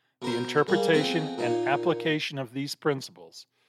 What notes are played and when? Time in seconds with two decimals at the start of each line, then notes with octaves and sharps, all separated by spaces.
0.22 B2 A#4 C5
0.68 G3 G#3 A#3
0.93 F2 B3 C4 G#4 D#5
1.38 A#2 D#4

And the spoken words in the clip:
the interpretation and application of these principles